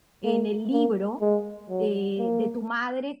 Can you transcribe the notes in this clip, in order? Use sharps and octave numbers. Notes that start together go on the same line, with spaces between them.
A#3
A#3
G#3
F#3
A#3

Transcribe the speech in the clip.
en el libro eh, de tu madre